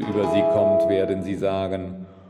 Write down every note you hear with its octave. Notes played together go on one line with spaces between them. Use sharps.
A2 E3 A3 G#4
A4
E4 G#4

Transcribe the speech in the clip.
über sie kommt, werden sie sagen,